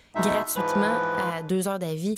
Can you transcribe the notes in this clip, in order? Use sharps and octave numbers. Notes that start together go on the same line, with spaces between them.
B2 G#3 D#4 E5
G#2 E3 F3 B4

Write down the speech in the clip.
gratuitement à deux heures d'avis.